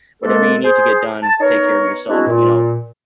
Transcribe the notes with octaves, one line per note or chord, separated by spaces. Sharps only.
C2 G2 G#3 A#3 A4
G#4 C5
A5
B3 D#4 A#4 C#5
G#3 B3 C4 D4 E4 F#4
A#2